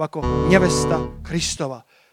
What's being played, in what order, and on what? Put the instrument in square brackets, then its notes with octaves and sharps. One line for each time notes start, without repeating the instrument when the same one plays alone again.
[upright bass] D1 D#2 [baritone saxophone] B2 [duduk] D3